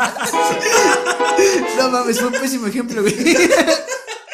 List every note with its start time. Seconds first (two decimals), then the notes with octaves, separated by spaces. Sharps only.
0.33 E4 G#4 B4
0.76 E4 G#4 B4
1.19 E4 G#4 B4
1.62 F4 A4 C#5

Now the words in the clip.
No mames, fue un pésimo ejemplo, güey.